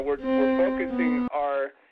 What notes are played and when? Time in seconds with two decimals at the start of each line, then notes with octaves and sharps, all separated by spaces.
0.22 C4
0.92 B3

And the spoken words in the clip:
we're we're focusing our